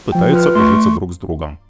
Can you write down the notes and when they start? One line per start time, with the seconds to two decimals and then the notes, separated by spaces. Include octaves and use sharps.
0.12 F3 G5
0.31 F4 B4 F6
0.55 A3 C6 C#6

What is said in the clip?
пытаются ужиться друг с другом.